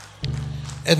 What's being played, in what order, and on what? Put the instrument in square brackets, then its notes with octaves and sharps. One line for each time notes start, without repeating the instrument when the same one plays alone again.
[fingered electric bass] D2 B2 D3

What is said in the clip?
And